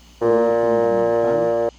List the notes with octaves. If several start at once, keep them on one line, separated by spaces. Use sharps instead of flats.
A#2